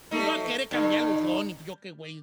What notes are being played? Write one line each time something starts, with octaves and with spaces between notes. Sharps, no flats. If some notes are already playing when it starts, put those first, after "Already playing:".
A3 D#4
G2 D3 D#4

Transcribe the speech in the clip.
Ni voy a Eh, querer cambiarlos yo, ni yo qué güey.